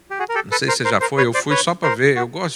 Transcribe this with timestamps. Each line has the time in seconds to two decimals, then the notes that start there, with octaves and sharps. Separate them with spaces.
0.11 G4
0.19 F#4 G#4
0.29 A#4
0.35 G4 A4
0.51 A4 B4
0.68 A#4 C5
0.85 A#4 C5
1.01 A#4 C5
1.17 B4 C#5
1.34 C5 D5
1.50 B4 C#5
1.83 A#4 C5
2.16 F#4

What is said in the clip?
não sei se você já foi, eu fui só para ver, eu gosto